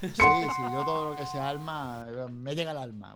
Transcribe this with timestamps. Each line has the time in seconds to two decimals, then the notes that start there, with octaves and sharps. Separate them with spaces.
0.20 F#5 C6 C#7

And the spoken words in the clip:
Sí, sí, yo todo lo que sea alma, eh, me llega al alma.